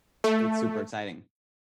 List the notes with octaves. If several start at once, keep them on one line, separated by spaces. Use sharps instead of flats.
A3